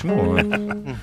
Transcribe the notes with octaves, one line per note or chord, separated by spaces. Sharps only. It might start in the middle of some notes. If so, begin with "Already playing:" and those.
G#3